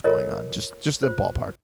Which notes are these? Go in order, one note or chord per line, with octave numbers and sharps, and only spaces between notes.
F4 A4 A#4 C#5 D#5
F4 C5